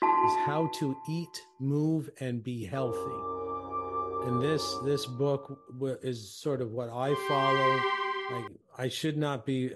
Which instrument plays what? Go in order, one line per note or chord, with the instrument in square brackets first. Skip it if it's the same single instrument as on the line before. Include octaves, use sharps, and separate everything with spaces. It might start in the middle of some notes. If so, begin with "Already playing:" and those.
[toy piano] F#4 A5
[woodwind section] C2 F#2 D6
[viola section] G4 C6